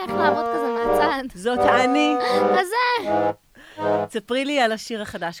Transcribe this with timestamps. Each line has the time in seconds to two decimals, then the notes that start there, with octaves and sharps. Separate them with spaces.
0.06 G#2 G3 A#3
0.81 G#2 G3
1.55 G#2 G3 B3
2.29 G#2 G3
3.04 G#2 E3 G#3
3.77 G#2 E3 G#3 D#4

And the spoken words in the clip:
איך לעבוד כזה מהצד. זאת אני. כזה. ספרי לי על השיר החדש